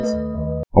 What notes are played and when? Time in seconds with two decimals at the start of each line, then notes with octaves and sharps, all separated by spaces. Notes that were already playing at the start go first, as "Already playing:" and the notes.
Already playing: A3 B4 D#5
0.13 D#2
0.34 D#2